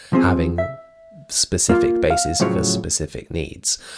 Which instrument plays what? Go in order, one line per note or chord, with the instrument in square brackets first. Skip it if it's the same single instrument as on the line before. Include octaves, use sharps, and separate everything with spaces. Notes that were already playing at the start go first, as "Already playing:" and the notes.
[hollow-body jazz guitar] F3 C4 G#4
E5
A#3 F4
F5
A2 C#3 F3 F#3 C#5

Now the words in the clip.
having specific bases for specific needs.